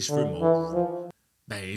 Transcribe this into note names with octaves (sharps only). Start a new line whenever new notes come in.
D3
E3
F3